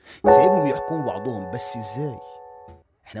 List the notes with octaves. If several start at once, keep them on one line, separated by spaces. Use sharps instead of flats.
G#4 B4 C#5 F#5 A5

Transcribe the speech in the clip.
سايبهم يحكموا بعضهم. بس إزاي؟ إحنا